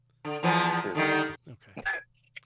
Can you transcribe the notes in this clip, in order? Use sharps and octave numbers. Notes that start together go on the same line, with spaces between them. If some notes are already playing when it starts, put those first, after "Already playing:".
D3
E2 F3 B3
D3 D#3 G3